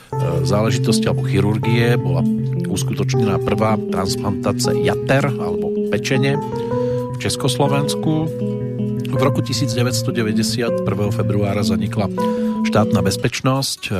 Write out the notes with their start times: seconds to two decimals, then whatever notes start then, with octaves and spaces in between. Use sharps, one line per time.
0.13 C3 A4
0.31 C3
0.50 C3
0.68 C3
0.88 A3
1.07 C3
1.25 C3
1.43 C3
1.63 C3 A4
1.81 C3
2.00 C3
2.19 A3
2.38 C3
2.56 F3
2.76 C3
2.94 C3
3.13 B2 G4
3.33 B2
3.51 G#3
3.70 G#3
3.89 G#3
4.08 B2
4.27 B2
4.46 B2
4.64 G#3 G#4
4.83 B2
5.02 B2
5.21 G#3
5.39 G#3
5.58 G#3
5.77 G#3
5.96 B2
6.15 G#3 G#4
6.33 B2 A4
6.52 B2 A#4
6.71 B2 B4
6.91 B2
7.10 B2
7.28 B2
7.47 B2
7.65 G#3 B4
7.85 G#3
8.03 B2
8.22 B2
8.41 G#3
8.61 B2
8.79 G#3
8.97 B2
9.16 A#2 C5
9.35 A#2
9.55 A#2
9.73 A#2
9.92 A#2
10.11 F#3
10.29 A3
10.49 A#2
10.68 F#3 C5
10.86 A#2
11.06 A#2
11.23 A#2
11.42 A#2
11.61 A3
11.81 A#2
11.99 F#3
12.18 A3 B4
12.37 A3
12.55 A3
12.75 F#3
12.93 A#2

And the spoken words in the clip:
záležitostí alebo chirurgie bola uskutočnená prvá transplantácia jater alebo pečenie v Československu. V roku 1990 1. februára zanikla štátna bezpečnosť